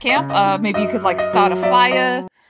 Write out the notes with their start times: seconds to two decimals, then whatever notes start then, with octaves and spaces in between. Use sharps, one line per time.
0.08 D#5 F5
0.16 C#3
0.30 D#5
0.45 D4
0.74 F#2 D#5
1.04 F#2
1.18 D#5
1.33 F#3
1.63 F#3 D5 E5
1.91 F#3 D#5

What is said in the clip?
camp? Uh, maybe you could like start a fire,